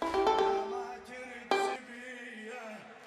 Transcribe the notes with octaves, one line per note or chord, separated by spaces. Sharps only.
E4
G4
A4
G4
G4